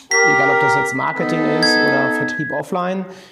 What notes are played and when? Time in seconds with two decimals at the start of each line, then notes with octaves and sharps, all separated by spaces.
0.11 G4 A#4 B6
1.17 B3 D#4 A4
1.63 G#6